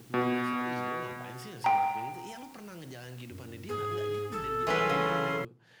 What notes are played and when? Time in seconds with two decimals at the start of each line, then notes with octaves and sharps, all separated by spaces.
0.14 B2
1.64 G5 A#5
3.31 F#2
3.69 G#2 G#4
4.32 A1 A4
4.67 C2 E3 F#3 C#4 G#4 B4 C6
4.90 C#3